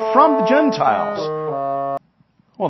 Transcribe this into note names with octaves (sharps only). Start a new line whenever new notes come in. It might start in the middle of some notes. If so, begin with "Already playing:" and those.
Already playing: A3
G#3
D#3
C#3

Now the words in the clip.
from the Gentiles Well,